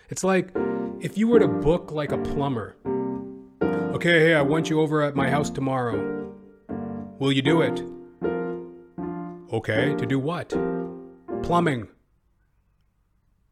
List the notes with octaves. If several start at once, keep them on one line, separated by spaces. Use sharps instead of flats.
C3 G3 A#3 F4 A#4
G2 F3 D4 G4 A#4
G2 D3 G3 A#3
C3 G3 A#3
G2 D3 F3 C4 A#4
D3 F3 D4 G4
F2 F3 A#3
D3 G3 A#3 G4 A#4
G2 D3 A#3
C3 F3 D4 F4 A#4
F3 C4 F4 A#4
F3 D4 F4
F3 A#3 D4 G4 A#4
F3 C4 G4 A#4
A#2 G3 A#3 F4